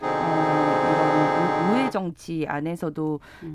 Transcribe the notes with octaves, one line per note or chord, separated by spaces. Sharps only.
B2 D3 F3 C4 D#4 G#4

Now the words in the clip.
어 이런 의회 정치 안에서도 음.